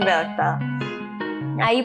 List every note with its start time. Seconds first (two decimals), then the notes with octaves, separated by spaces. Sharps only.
0.02 G#3 D#5 F#5
0.22 G#3
0.41 C#3
0.61 B3
0.81 G#3 F4 G#4
1.01 G#3
1.20 D#4 F#4 A#4
1.41 C#3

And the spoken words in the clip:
redactada? Ahí